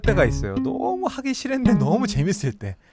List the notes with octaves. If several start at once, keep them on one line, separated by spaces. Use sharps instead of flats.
D1 C#3
C4
G3 G#3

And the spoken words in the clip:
때가 있어요. 너무 하기 싫은데 너무 재밌을 때